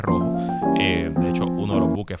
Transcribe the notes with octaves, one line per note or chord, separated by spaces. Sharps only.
F3 A#3 C#4 C6
E5
F5
G5
E3 G3 A#3 C#4 G#5
F3 C4
E3 A#3 C#4